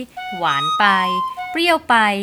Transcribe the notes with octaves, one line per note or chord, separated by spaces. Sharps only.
F#5
D#6
C6
F#5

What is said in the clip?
หวานไปเปรี้ยวไป